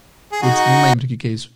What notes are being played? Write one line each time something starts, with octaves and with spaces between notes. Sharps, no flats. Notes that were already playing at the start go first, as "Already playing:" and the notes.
G#4
D#4 F#4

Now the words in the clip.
Putz, não lembro o que é isso.